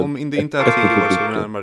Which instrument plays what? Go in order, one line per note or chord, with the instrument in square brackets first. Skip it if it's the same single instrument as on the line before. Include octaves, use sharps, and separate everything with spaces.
[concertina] F4 A4 A#4 C5 C#6 D6